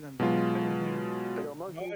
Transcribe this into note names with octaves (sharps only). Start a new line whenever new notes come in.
B2 F#3 G#3 F4